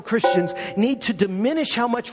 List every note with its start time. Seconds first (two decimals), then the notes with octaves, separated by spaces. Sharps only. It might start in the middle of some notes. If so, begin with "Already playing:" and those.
0.24 F4 C5 C#5 G5